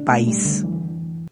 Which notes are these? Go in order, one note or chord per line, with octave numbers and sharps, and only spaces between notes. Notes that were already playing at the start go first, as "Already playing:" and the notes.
Already playing: D4
A3
G3
D3
E3